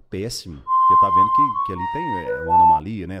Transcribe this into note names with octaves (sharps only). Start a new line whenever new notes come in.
C6
C#6
A#5
B4
A5